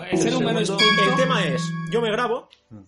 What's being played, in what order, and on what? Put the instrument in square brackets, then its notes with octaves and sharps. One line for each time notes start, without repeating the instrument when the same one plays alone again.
[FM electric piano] E3 F#3
[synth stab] C#6 G#6 D7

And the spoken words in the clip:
el el ser humano es tonto. El tema es, yo me grabo,